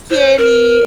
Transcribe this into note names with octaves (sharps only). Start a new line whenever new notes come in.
C5
A#4